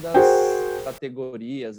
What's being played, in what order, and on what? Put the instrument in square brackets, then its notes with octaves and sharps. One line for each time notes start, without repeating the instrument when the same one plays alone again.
[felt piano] F#4 G#4 A#4 C5 G5